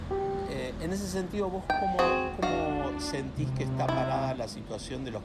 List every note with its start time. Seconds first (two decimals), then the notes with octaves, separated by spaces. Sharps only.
0.11 G4
1.70 G5
1.99 C4 F#4 G#4
2.42 D4 F#4 F5
3.37 C3
3.88 E4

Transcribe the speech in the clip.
Eh, en ese sentido, ¿vos cómo, cómo sentís que está parada la situación de los